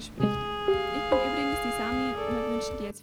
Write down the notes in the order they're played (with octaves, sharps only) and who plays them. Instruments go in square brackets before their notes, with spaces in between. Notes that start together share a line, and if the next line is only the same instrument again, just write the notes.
[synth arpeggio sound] C3 G#3 [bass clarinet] G#4
[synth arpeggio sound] G4 [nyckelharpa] F5
[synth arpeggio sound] C5 G#5 B5
[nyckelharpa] A4 D5